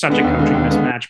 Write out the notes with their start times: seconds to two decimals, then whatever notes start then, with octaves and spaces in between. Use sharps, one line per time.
0.09 D3 G#3 B3
0.24 D#2
0.39 D3 G#3 B3
0.54 D#2
0.70 D3 G#3 B3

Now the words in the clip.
such a coaching mismatch.